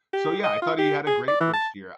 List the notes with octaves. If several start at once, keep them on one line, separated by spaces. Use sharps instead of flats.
G4
D#5
F4
G4
G#4
D5
E3
A5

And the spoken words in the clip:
So yeah, I thought he had a great first year.